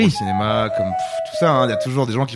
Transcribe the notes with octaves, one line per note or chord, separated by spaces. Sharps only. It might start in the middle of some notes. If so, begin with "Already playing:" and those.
G#5
F#5
D#5
E5
F#5
E5
D#5
C#5
D#5